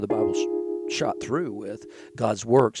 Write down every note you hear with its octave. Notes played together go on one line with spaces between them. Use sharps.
D#4 F4 G#4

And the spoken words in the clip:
The Bible's shot through with God's works.